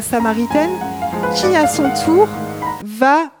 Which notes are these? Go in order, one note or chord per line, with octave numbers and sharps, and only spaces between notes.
F#2 A#5
F3 G#3 G#5
F#2 F#5
F5
F3 G#3
B4
G#2 D5
F5
D#3 G#3
F#5
G#2
D#3 G#3
B5
A#5